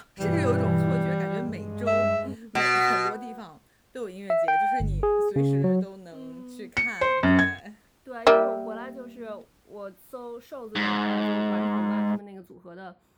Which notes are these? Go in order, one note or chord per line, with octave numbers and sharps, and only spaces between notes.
G2 B2 E3 G3
G2 G#3
E5
B2
E5
G5
G1
G#4
C#3
F#3
C#7
C5
F#2
G#6
G3 A#3 E5
G#2